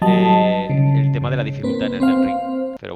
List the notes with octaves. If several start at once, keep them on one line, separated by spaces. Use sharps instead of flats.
F#3 G3 D#5 A5
C#3
G#2 C#3
A#3 C4 B4
C4 C5 F5